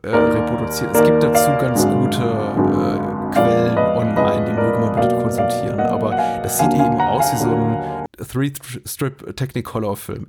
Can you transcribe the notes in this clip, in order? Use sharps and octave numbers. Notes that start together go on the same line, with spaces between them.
D#2 D#3 A#3 A#4 D5
D#2 D#3 A#3 A#4 D5
D5 F5
G#1 F#2 D3 G#3
G#1 F#2 D3 G#3
F2 F3 G#3 B3 D5 F5
B4 D#5
F2 F3 G#3 B3 B4 D#5
A#4 D5
B1 B2 F#3 A#3 D5 F5
D5 F5
B1 B2 F#3 A#3 D#5 F#5
F#5
F5 G#5
D#2 D3 F#3 A#3 F5 G#5
F5 G#5
F#5 A#5
F5 G#5
D#2 D3 F#3 A#3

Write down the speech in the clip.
äh, reproduzieren. Es gibt dazu ganz gute äh, Quellen online, die möge man bitte konsultieren. Aber das sieht eben aus wie so ein Three-Strip Technicolor-Film.